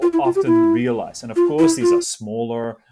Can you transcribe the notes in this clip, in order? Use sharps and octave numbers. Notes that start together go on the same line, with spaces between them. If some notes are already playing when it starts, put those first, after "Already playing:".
F4
E4
F4
G4
E4
F4
E4
F4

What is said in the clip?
often realize. And of course, these are smaller.